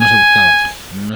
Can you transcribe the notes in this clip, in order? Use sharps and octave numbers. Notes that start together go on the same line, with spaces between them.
G#5